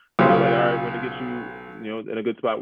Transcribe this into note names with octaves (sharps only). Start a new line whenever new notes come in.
B1 C#3 F4 G4 C5 F5